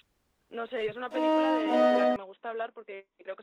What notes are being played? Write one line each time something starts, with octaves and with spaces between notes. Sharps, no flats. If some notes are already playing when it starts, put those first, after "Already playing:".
D#4
B3 D#5